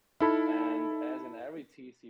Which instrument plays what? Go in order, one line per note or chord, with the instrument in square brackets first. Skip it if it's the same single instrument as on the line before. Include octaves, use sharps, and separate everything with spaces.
[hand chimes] D#4 [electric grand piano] E4 A4 B5